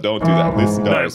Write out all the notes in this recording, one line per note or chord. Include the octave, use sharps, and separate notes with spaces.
E3
G#2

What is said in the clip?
Don't do that. Listen to No, ours.